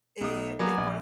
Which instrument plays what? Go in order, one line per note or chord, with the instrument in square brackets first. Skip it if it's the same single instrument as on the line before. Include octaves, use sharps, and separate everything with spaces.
[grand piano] B1 A3 D#6
[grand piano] F#3 A#3 [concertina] B3 D5 G#5
[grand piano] A#1